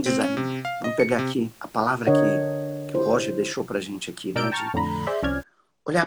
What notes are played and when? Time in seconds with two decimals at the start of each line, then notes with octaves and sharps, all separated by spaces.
0.06 C4
0.23 C#4
0.37 C3
0.65 F5
0.84 D#5
1.00 C#7
1.19 C3
2.07 D3 D4 A#4 C#5 D#5 F#5
2.94 E4 G4 C5
4.35 B2 A#4 D5 E6 G6 D7
4.52 G5 A5 A#5 C#6 F6 A6
4.74 F2 A2 D3 A#5 B5
5.07 G#4 C5 D5 E5
5.22 C2 F3 C#4 D5 F6 G#6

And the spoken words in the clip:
desanime. Vamos pegar aqui a palavra que, que o Roger deixou para a gente aqui, né? De olhar